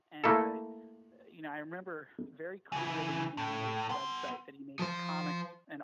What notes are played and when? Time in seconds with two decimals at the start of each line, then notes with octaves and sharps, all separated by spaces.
0.24 A3 A#3 E4 A4
2.72 C#3 E3
3.37 A2
3.89 B3 C6
4.79 F3 C5